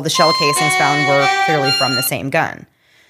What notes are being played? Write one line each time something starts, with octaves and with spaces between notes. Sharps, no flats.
C6
F#4
G4
F6